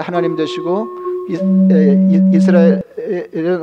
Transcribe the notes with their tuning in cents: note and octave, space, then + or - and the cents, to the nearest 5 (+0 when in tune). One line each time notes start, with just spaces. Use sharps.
F#4 -40
F#3 +45